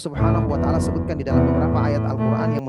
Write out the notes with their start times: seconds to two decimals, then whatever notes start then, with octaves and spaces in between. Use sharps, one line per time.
0.15 C#2 A2
0.51 F#1 E2
1.29 E2 C3
1.68 A2
2.18 A#2 A3